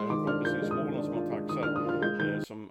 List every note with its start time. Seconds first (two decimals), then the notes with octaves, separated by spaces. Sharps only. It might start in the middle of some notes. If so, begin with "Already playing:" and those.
Already playing: G#3 C6
0.10 D#3 D6
0.27 D4 F6
0.45 F4 G6
0.62 G#3
0.71 D#6
0.80 D#3
0.98 D4
1.15 F4
1.32 G#3
1.49 D#3 D#6
1.63 D4 F6
1.76 D#6
1.85 F4 F6
2.02 G#3 G6
2.20 D#3 G6